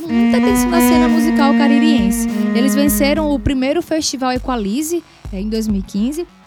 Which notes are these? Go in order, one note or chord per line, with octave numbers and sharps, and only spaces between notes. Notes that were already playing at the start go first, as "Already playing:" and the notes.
A#3
B3
B3
A#3
G#3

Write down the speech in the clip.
muita atenção na cena musical caririense. Eles venceram o primeiro festival Equalize eh, em 2015